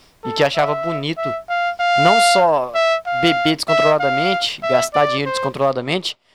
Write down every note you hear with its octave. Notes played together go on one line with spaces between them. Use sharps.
A4
E5
E5
F5
F5
E5
F5
E5
F5
E5
D5
C5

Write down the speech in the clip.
e que achava bonito não só beber descontroladamente, gastar dinheiro descontroladamente,